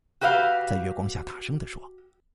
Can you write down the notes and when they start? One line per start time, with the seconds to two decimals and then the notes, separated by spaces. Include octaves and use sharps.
0.21 F#4 G4 B4 D#5 F5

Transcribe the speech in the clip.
在月光下大声的说